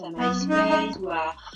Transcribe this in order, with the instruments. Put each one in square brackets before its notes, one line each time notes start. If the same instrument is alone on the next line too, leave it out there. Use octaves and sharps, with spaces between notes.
[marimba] F#3 [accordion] B3
[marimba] C#4
[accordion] D#4
[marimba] C#4
[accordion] D#4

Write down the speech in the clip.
à MySpace ou à